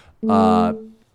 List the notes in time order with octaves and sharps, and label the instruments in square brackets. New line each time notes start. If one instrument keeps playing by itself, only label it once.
[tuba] A3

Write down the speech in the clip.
Uh,